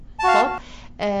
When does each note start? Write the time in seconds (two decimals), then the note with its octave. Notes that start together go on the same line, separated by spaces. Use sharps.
0.19 A5
0.24 F#4
0.28 F5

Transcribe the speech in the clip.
خب